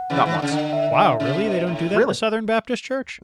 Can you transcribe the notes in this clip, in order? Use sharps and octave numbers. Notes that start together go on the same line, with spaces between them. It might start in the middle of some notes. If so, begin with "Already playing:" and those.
Already playing: F#5
C#3 E3
E3
D3
C#3
D3
E5
C#3
B2
A2